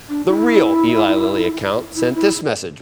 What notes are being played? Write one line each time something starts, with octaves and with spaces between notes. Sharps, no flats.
D4
E4
E4
E4